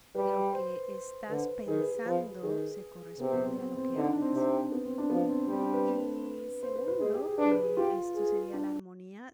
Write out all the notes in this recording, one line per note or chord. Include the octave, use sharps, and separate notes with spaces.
G3 B4
C5
D3 B4
D#3 G#4
B4
G#4
F3
D#3 G#4
C3 B3
B3
C4
C4
C4
D3 D#4
D4
C4
C3
B3
C4
D4
F3 B3
C4
G3 C4
D4
B4
C5
B4
B4
G#3 G#4
G4
G#4
D4 B4
B4
G#4
F4 G4
G#4
D4